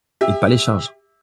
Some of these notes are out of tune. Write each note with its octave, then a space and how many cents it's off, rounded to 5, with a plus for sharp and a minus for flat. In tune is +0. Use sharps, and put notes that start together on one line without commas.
G4 +40 E5 -10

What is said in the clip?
et de pas les charges.